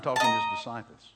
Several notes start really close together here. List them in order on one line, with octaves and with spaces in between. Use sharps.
A5 D#5 A#5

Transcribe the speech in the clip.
talking to his disciples.